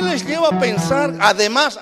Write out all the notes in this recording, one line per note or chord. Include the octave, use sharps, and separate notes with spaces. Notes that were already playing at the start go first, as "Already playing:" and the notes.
F#3
E3
F#3
E3